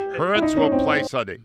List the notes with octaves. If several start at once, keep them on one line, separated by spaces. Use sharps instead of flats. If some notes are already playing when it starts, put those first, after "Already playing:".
Already playing: G4
E4
D#4
C#4
C4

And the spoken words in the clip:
Hurts will play Sunday.